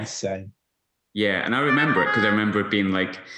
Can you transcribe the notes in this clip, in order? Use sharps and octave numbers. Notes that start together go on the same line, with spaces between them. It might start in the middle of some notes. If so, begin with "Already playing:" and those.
D5
A4
D5
A#5
G#4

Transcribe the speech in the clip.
insane. Yeah, and I remember it because I remember it being like,